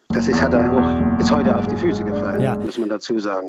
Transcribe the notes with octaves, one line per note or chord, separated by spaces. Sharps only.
F#1
E2
B2
E2
F#1
F#1
G#2
G#4
G#3
D4
G#3